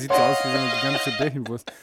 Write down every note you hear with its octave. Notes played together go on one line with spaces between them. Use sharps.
C#5 D#5 F5 F#5 C6